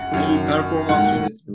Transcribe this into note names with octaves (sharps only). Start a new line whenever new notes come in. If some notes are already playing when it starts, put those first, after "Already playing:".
Already playing: F#2 F#5
F#2 D#3
G#2 D#3 F#5